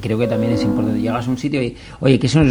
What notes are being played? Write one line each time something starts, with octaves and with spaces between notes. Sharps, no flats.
C#5
B4
C4
D#4
B3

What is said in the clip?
creo que también es importante. Llegas a un sitio y, oye, ¿qué es,